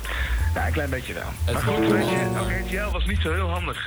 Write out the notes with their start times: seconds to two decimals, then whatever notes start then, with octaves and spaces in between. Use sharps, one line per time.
1.67 D3
1.77 A2
1.87 G#2
1.98 A#2
2.08 F#3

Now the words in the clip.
Ja, een klein beetje wel. Maar goed, weet je, ook RTL was niet zo heel handig.